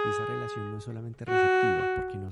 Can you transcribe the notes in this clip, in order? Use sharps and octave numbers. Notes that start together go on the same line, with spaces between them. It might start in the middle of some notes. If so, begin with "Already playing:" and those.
Already playing: G#4
F#4